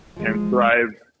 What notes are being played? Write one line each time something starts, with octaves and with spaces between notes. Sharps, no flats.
F3 G#3